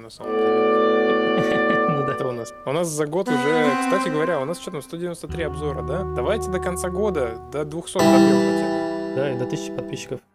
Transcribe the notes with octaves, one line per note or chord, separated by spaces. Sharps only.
A2 B3 F#4 D5
B3
C4
D#2 F#4
E3 G3 B5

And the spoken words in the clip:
на самом деле. ну да. Это у нас. У нас за год уже, кстати говоря, у нас что там, 193 обзора, да? Давайте до конца года до 200 добьем хотя бы. Да, и до тысячи подписчиков.